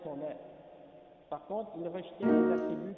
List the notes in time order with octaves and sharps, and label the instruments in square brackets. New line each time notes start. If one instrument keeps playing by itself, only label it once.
[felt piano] A#3
F#4
D#4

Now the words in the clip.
son être. Par contre, il rejetait les attributs